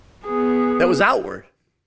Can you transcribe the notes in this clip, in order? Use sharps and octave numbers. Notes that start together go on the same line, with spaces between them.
B3 G#4